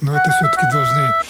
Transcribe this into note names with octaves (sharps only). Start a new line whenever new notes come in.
F#5
F#5
E5
F#5
E5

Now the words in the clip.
Но это все-таки должны